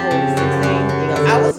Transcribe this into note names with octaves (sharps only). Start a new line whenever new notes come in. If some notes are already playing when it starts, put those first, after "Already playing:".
Already playing: F2 F3 G4
C#3
F#2
F#2
F#3
D3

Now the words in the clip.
whole sixteen. No, no. I was